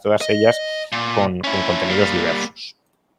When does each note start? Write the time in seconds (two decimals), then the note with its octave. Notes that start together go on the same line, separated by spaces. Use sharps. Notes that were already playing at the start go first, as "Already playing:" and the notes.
0.21 D#5
0.92 A#2
1.44 C#4 E4
1.90 G3 A#3